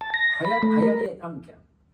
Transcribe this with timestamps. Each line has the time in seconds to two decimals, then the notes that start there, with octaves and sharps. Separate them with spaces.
0.01 A5
0.14 A#6
0.45 B5
0.63 A3
0.82 A#4